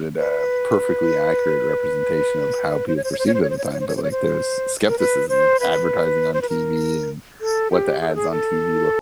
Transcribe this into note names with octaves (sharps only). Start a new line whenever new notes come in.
B4
C5
C#5
C5
C#5
C5
C#5
C5
C#5
C5
C#5
C5
C#5
C5
C#5
C5
C#5
C5
A#4
B4
C5
B4
C5
B4
A#4
A4
G4
G#4
A4
G#4
A4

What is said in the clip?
it a uh, perfectly accurate representation of how people perceived at the time, but like there's skepticism of advertising on TV and what the ads on TV look